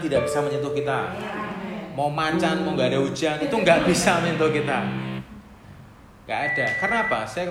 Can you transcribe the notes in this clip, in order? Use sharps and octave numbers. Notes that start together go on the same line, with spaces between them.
A4 C#5 D5
E3 F#3
C2 F#2
B6